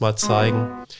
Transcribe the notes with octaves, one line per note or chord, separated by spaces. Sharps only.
G#3
F#4
B3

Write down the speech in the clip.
mal zeigen,